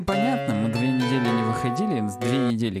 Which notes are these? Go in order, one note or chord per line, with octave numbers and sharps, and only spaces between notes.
C#3 F5
A5
A4 B4 G5
B3 F#4
B2